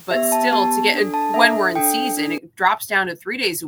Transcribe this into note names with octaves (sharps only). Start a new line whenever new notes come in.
B3 G4 E5
A5
B3 G4 A5
D4 A4
A5
D4 A4 E5
D4 A4 G5
D4 A4